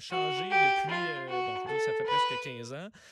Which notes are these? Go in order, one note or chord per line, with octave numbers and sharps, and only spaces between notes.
F#4
G4
F4
F#4
A4
B4